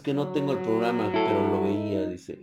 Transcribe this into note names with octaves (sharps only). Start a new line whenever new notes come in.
F#3
E4 A4
D#4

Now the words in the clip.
que no tengo el programa, pero lo veía, dice.